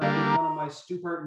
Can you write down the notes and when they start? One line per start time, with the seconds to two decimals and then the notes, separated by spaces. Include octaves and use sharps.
0.01 D3 G3 A#3 F5
0.26 A#5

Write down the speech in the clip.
I did one of my Stupart